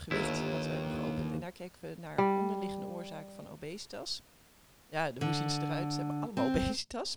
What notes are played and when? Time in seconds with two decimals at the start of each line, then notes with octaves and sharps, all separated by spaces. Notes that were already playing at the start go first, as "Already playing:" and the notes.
0.11 G1 D#2 E4
2.18 G3
5.21 D3
6.37 C4